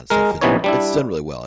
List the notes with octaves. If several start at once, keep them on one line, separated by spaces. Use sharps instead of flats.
G#3 A#4
A#1 C3 E3 B3 D#4 C#5
G3 D4 E4